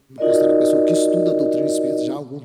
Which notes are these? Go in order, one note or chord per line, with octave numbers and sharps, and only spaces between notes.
D#4 F4 F#4 A#4 D5 D#5